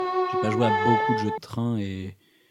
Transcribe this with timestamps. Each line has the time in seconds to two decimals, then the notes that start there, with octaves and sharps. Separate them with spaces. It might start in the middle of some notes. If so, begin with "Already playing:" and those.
Already playing: F#4
0.61 A4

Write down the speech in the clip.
j'ai pas joué à beaucoup de jeux de train et,